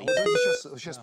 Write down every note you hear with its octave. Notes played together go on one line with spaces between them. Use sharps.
C5
D#5
G#4
B4